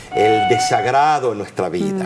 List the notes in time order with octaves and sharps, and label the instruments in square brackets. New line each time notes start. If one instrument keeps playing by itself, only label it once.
[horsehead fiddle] F#5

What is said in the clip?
el desagrado en nuestra vida.